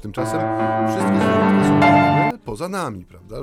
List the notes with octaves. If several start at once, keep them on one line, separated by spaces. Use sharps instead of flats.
A2
A2
A2
A2
G2
A3
G2
D3
D3 F5 A5
D3